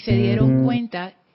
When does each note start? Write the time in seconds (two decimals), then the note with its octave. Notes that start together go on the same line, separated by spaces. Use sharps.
0.10 A#2
0.40 C3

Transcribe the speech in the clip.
se dieron cuenta